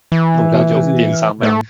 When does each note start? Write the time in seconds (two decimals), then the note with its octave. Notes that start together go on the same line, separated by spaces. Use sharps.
0.12 E3
1.43 A3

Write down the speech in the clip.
我刚刚就电商卖